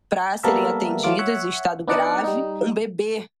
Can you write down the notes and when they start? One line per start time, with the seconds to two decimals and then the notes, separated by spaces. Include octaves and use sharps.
0.43 G3 A#3 B3 A4 A#4 E5
1.03 E3 F#3 A3 F4 D6
1.19 C#5 E5 F#5
1.87 B3 D4 D#4 D5 F#5
2.24 G3 D#4